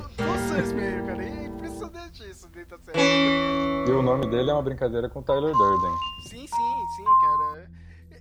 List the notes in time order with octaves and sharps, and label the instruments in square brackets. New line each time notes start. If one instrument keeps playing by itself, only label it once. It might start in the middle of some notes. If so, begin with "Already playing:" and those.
[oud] A2 G3 A#3
[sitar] E3 C#4
[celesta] B5
C6
F7
A#5
C6